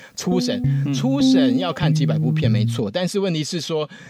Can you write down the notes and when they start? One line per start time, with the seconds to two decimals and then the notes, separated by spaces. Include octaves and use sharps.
0.32 B3
0.64 C#3
1.20 C4
1.83 D#3
2.44 A#2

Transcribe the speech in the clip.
初审，初审要看几百部片没错，但是问题是说，